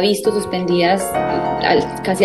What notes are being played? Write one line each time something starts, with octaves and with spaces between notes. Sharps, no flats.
C2 C3 F#3 F#4 A#4
F#4 A#4
A4
C#5 F5
C#2 C#3 F3 A3 D#4 D#5 F#5
F5 A5
F#5 A#5
F5 A5
C#3 F#3 A#3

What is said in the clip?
visto suspendidas casi